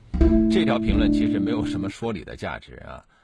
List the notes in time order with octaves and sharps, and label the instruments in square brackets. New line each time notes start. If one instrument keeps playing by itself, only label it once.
[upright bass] G3
[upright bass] A3 [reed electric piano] E4
[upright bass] G3
[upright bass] A3 [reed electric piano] D4